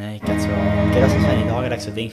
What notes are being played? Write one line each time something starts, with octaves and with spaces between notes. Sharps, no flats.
E2 G#2 G#3 D#4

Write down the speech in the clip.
Hè. Ik, had zo wel, ik heb dat soms van die dagen dat ik zo denk